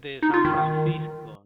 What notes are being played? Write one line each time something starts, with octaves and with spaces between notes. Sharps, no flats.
D#4
F4
D#3